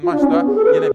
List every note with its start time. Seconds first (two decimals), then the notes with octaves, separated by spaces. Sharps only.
0.03 F4
0.12 D4
0.21 C#4
0.30 B3
0.47 G#4
0.56 A4
0.65 B4
0.73 G#4